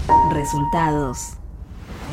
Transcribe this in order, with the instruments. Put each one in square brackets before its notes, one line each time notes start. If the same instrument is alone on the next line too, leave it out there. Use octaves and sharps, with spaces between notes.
[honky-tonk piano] A#5